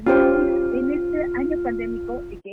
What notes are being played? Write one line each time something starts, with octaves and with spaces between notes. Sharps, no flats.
C#4 F4 G4 C5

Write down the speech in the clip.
Netflix en este año pandémico y que